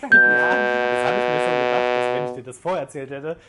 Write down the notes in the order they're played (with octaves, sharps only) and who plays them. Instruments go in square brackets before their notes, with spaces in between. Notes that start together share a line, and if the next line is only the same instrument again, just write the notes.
[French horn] B2 [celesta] G6